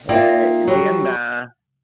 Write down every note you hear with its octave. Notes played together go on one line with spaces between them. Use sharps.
A#3 D#4 F4 D5 E5 G5
F#3 G3